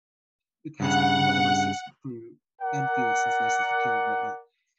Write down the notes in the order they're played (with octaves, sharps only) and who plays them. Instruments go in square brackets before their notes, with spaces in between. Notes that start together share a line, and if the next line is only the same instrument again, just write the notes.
[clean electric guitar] G2 A#2 C#3 [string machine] F#5
[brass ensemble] A#4 D5 F#5